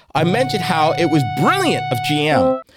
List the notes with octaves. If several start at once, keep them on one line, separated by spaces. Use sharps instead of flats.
A#2 D3 F#5
C4 E5